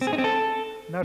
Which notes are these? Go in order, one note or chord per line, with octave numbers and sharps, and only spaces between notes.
C4
G#4
D#4
C4
A4